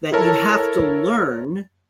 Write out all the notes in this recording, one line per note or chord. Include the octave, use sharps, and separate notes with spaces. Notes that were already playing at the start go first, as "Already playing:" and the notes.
E4 A4 A#4 C#5 A5